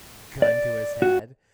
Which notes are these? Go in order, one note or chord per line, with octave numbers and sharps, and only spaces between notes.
D5
F#4